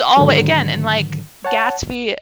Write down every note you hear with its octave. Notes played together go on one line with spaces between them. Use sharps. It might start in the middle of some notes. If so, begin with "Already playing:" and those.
G#2 D3 D#3 F#3
C#5 F#5 A5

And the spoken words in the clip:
always again in like Gatsby.